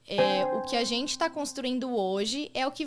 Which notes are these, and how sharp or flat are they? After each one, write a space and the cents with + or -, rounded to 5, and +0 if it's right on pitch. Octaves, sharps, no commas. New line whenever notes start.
C4 -5 C5 -15 G#5 +0